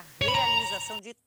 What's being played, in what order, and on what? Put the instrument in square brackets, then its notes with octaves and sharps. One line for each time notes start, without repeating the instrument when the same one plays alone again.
[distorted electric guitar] C#5
B5
A#5